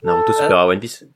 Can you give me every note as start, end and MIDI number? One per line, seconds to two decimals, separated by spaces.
0.04 0.55 69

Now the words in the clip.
Naruto super à One Piece.